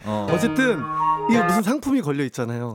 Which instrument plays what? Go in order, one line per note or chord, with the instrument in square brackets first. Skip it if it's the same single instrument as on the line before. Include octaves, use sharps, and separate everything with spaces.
[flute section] D#4
[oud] D#3 [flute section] D#5
[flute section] D#4
A#4
C#6
A#5
G#4
[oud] F3 [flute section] F5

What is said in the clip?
어. 어. 쨌든 이거 무슨 상품이 걸려 있잖아요.